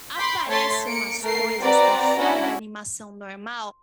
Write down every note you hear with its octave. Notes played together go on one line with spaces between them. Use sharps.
B5 C6 D6 G6 B6
A3 C#5 A5 C6 A6 B6
A#3 C#7 D7
A3 A#4 C7
C4 F#4 B4 D5 A#5
C#4 D4 E4 F#4